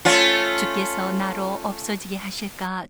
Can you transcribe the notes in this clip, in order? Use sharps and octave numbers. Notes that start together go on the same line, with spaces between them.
A3 C#4 F4